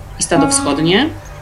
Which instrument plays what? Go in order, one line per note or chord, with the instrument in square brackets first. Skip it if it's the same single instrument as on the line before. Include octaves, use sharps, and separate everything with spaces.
[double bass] C#4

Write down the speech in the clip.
i stado wschodnie.